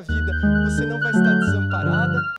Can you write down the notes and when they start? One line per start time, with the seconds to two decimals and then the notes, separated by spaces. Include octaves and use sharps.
0.09 D#2 F#6
0.32 G6
0.43 D#3 G#3
0.55 F#6
0.77 D3 G6
1.01 F#6
1.13 F#3 A3
1.24 G6
1.42 F6
1.47 G2 F#6
1.70 F6
1.82 D3 F3
1.93 F#6
2.17 F6